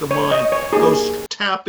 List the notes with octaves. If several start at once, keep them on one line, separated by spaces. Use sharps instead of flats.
C#5
C#5
D#5
C#5
A#3 D#4 G4 G#4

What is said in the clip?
the mind, go tap